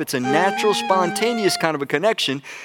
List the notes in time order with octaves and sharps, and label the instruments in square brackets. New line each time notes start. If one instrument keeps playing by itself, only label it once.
[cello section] G#3 G#4 [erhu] G5
[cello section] A#3 A#4 [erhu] G#5
[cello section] G#3 G#4 [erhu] G5
[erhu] F5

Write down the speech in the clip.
It's a natural, spontaneous kind of a connection